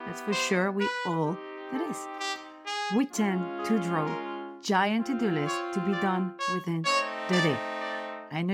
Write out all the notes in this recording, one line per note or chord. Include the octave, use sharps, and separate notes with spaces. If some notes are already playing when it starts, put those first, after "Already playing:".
Already playing: B3 E4 G4
C5
B4
C4 D#4 G4
A4
G4
G#4
G#3 C#4 F4
G#4
A#4
C4 F4
C#5
D5
C#5
A3 C4 D#4 C#5
D5
D5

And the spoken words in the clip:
that's for sure. We all do this we tend to draw giant to-do lists to be done within the day. I know